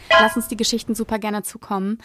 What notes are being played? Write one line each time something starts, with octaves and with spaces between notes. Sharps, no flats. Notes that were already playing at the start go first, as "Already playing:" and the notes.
E5 G#5 B5 C6 F6 G#6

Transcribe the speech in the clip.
lass uns die Geschichten super gerne zukommen.